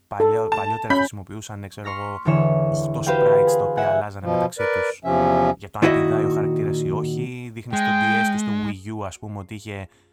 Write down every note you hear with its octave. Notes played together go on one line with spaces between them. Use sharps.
A4
A5
C#4 B5 G6 B6
C6 C#6 F6 A#6 B6
E1 D3 E3 C#5 E7
F#4 G4 B4 C5 F5 G5
G#4
E5 F#5 G#5
B2 F3
A#4 B4 D5
E2 C3 F3 C#4 E5
A#2 D#3 E4 F#4 C#5 D#5
G#3 G5